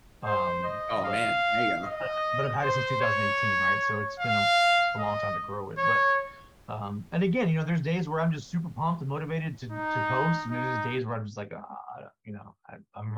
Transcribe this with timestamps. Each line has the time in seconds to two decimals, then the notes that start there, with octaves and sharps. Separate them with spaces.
0.25 C5
0.64 D#5
1.04 F5
1.83 D#5
2.61 C5
3.01 C#5
4.20 F5
4.99 D#5
5.78 C#5
9.72 D#4
10.51 D#4